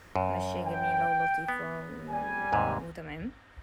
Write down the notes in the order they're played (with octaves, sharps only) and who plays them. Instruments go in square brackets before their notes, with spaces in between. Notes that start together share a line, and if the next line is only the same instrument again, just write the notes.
[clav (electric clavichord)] F#2
[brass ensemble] G5
[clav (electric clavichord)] B3
[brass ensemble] G3 G#5
[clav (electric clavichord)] D#2 G#2 C3